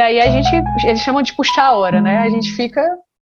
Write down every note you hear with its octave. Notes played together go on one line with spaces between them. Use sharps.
B1 B2 G#3 E5
F#5
G#5
B5
E3 G#3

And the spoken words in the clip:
aí a gente, eles chamam de puxar a hora, né? A gente fica